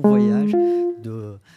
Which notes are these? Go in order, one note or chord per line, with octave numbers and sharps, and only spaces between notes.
G#3
F4